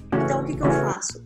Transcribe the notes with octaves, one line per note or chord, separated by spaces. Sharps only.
C#3 E3 A3 C#4 F#4
C#3 E3 A3 C#4 F#4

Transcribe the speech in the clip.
Então, o que, que eu faço?